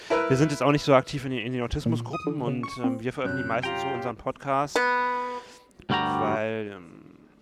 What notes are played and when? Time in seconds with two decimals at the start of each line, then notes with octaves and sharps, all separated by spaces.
0.10 E4 A#4 B4
1.86 A#2
2.13 D#6
2.27 D3
2.47 C#3
2.63 C#6
2.84 C4
3.25 F#2 C3 F#6 G6
3.63 F4 G4 G5 A#5 C6
4.76 B3
5.90 D2 G2 G3 F#4 G4 A#5